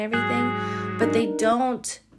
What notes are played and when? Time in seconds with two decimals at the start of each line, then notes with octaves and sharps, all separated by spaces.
0.13 G#2 F#3 G#4 F#6
1.01 D4 D#4 A#4